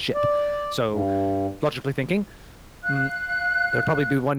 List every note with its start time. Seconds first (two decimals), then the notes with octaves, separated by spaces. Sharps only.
0.14 D5
0.91 G2
2.82 F5 F#6